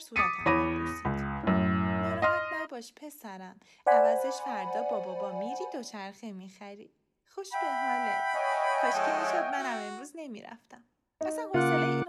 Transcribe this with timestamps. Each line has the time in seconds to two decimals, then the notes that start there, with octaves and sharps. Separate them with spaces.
0.16 D6 D#6 A6 B6 C#7 D#7
0.46 E2 C#5 B5 D6 A#6 D#7
1.05 C#2
1.43 F#2 A2
2.22 D#5 C6 F6
3.87 C5 D5 F#5 G#5 B5
7.53 E5 F#5 G5 B5
8.34 C#5 D#5 G#5
8.94 F3 G#3 A4
9.57 F#4
11.21 D#4
11.54 C#3 A#3 F4 F#5 D6